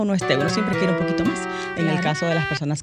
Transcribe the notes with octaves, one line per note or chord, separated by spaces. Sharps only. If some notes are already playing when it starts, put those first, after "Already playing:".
F#3 D5
G3 C#5
F#3
B4
E3 A#4
G4
F#3
F#4
F#4
F#4
G4